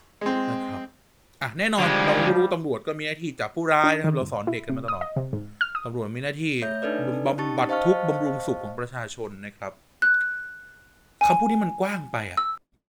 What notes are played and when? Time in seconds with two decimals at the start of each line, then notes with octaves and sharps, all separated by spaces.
0.21 G#3 C4
1.79 D3 F3 G3 G#3
3.84 D4
4.04 D#3
4.21 G1
4.47 E4
4.69 C3
4.88 D#6
5.01 D#5
5.16 C3
5.33 G#2
5.61 F6
5.75 D#6
6.62 A3 C#5 E5 G6
6.82 D4 D#4 A4 B4 D5
7.38 C#4 D#4 G4 A5 C#6 A6
7.69 C5 D#5 F5 A5 C#6 F6
10.02 F#6
11.21 G#5
12.37 E6